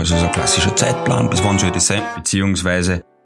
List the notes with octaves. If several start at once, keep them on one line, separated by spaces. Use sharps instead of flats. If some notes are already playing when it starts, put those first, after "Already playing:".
F#2 A#2 D4
F#3 A#3 G4
A#2 E3
A#2 A3 F#4
G#2 A#3